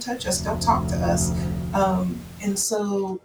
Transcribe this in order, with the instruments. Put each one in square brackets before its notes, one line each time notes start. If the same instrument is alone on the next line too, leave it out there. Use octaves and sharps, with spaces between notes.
[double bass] F1 D2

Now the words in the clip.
touch us, don't talk to us. Um, and so